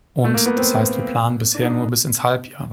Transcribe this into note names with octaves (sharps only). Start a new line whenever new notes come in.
A3
A#3
B3
C4
D4
D#4
D4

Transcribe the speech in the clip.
und das heißt, wir planen bisher nur bis ins Halbjahr.